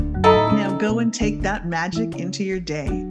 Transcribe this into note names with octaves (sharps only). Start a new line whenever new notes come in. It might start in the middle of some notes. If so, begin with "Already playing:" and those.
D#4 E4 A4